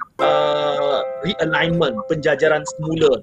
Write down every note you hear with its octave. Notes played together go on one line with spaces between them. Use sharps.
C5 E5 G5 D#6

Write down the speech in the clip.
uh, realignment, penjajaran semula,